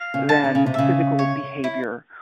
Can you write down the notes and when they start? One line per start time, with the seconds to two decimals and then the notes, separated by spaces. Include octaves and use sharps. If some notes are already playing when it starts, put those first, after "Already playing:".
Already playing: F5
0.14 C#3
0.29 A5
0.44 D3
0.55 C#3
0.66 C3
0.74 C#3 E5
1.19 C#5
1.64 E4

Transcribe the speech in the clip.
than physical behavior